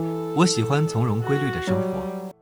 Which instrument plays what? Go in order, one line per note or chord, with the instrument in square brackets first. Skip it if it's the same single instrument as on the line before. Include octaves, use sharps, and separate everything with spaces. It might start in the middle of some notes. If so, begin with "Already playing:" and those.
Already playing: [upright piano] E3 [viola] A4
[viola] F#4
[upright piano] F#3 [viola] G3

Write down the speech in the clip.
：“我喜欢从容规律的生活，